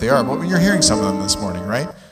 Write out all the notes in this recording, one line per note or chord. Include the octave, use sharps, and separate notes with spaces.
G#2 C4
C4
D#3 G3 D4
D#4
A4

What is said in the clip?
they are. But you're hearing some of them this morning, right?